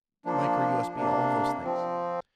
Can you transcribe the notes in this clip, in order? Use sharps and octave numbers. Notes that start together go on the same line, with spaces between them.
F3 A#3 D4
C3 A#3 D4
F3 C4